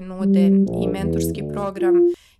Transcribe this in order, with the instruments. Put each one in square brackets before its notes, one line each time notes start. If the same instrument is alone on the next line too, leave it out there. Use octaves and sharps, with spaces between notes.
[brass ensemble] G3
A#1
E2
D2
F4